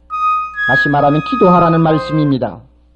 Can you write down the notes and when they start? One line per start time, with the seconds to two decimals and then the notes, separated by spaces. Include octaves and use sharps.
0.12 D#6
0.57 G#6
1.00 D#6
1.87 C5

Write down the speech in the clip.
다시 말하면 기도하라는 말씀입니다.